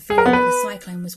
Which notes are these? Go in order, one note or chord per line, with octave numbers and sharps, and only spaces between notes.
G#4
A#4
B3
B4